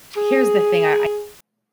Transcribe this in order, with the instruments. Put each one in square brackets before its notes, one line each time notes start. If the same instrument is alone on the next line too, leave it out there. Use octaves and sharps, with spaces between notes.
[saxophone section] G#4